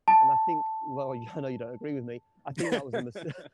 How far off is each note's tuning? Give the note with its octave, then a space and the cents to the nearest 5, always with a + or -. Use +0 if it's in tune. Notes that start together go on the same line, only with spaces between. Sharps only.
A5 +5